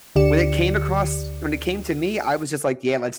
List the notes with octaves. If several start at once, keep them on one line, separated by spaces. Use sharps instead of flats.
D2 D3 G4 D5 C#7 E7